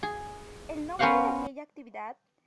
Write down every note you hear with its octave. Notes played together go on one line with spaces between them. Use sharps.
G#4
B3 C#4 A#4 C5 F5 F#5